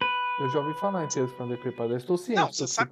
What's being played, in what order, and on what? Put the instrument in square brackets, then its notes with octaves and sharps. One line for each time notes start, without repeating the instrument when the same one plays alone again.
[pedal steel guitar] B4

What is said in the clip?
Eu já ouvi falar em Tales from the Crypt, eu estou ciente Não, você sabe